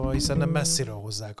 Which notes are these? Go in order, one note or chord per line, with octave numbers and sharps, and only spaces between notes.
C#4
D4
E3
E3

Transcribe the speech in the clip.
van, hiszen nem messziről hozzák